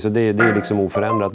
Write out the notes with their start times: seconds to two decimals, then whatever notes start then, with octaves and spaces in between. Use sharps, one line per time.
0.39 F3 G#3 B3 F5
0.95 D5
1.09 C5